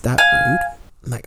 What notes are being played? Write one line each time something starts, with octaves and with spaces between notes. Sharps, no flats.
F5 G#5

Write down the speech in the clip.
that rude? Like